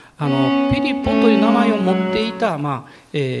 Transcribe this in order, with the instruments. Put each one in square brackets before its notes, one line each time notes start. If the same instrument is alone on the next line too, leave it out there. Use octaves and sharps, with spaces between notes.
[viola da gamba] B3 [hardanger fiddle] C#4
[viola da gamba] A3 [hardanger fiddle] C#4
[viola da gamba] G#3
F#3